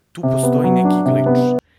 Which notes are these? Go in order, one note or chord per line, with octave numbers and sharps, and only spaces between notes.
C3
B3
F#3
D4
C3
B3